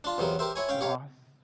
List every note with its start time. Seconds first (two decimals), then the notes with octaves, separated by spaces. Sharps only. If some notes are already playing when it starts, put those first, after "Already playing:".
0.04 D4 F4
0.18 E2 C3 F#3 B3 A#4
0.39 G4 A#4 C5 E5
0.56 E4 C#5 G#5
0.69 C#4 F5 G5
0.81 G4 C#5 F5